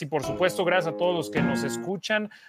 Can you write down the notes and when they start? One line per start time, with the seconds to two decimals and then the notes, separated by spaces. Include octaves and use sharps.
0.24 G#2 E4
1.37 A#2 F3